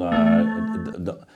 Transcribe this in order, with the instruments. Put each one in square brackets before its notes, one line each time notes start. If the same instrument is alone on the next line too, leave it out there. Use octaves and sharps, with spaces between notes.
[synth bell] A3